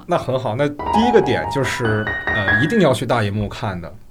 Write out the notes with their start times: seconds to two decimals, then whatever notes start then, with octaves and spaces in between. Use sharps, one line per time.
0.79 B5
0.86 A#5
0.94 G#5
1.02 F#5
1.23 G#5
1.44 A#5
1.64 B5
1.85 F#6
2.07 A#6
2.27 A#6
2.48 G#6